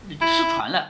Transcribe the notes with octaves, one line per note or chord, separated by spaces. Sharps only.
E4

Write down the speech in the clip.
失传了。